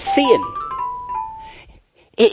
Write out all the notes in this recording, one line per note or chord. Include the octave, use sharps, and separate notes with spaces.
G5
B5
D6
D6
E6
C6
B5
B5
A5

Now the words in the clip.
saying? It